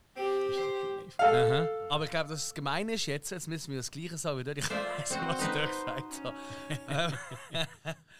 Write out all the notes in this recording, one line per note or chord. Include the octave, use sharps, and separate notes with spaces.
C4 G4
C5
A4 F5
F4 C5 D5 E5
C4 F#4 C5
D#4 B4
C#4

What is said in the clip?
Ist das ein Q&A-Folge? Aha. Aber ich glaube, dass das Gemeine ist jetzt, jetzt müssen wir das Gleiche sagen wie dort. Ich weiß nicht, was ich da gesagt habe. ähm,